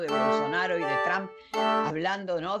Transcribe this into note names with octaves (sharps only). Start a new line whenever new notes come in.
A3 D4 G4 A4 E5
G4 D5 A5
A3 D4 G4 A4 E5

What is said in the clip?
de Bolsonaro y de Trump hablando ¿no?